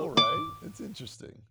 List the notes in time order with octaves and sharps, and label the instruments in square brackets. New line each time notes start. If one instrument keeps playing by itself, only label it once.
[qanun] D6